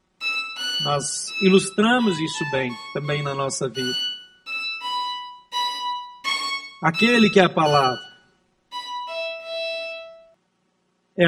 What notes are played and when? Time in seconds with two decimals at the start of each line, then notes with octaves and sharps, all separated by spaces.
0.21 E6
0.58 F#6
1.28 E6
1.99 B5
2.34 A5
2.70 C#6
3.05 C#6
3.76 F#6
4.47 E6
4.82 B5
5.53 B5
6.25 C#6
6.95 E6
7.66 F#6
8.72 B5
9.08 E5
9.43 E5